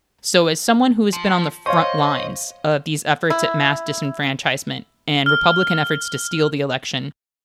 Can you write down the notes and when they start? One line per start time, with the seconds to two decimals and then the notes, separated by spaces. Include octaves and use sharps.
1.13 F3
1.66 C5 C#5 D#5 F5 C6 C#6
3.30 E4
5.26 F6